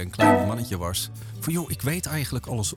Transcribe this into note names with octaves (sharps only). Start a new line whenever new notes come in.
B3 D#4 E5 A5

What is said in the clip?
een klein mannetje was. Van joh, ik weet eigenlijk alles